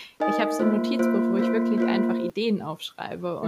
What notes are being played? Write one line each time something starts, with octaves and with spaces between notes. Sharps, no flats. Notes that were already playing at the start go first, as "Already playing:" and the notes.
D#4 A#4 D#5 G#5
A#3 F4 C5
A#3 F4 C5
A#3 F4 C5
A#3 F4 C5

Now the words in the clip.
ich habe so ein Notizbuch, wo ich wirklich einfach Ideen aufschreibe mhm.